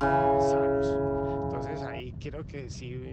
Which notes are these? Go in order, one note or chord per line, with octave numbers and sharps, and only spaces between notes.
C#3 E3